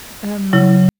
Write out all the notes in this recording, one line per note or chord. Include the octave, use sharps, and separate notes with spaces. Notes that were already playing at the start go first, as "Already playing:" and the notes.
C#3 F#3 E4